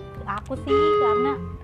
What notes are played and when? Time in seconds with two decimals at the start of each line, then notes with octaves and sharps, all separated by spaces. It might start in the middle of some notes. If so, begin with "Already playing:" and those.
0.69 G#4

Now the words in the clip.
aku sih karena